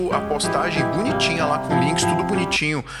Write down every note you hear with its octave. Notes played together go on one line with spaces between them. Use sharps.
G#3 C#4 G4
E3 G#3 E4 G4
E3 G#3 E4 G4
C3 G3 A#3
C3 G3 A#3
F3 C4 E4
F3 C4 E4
G3 C#4 G4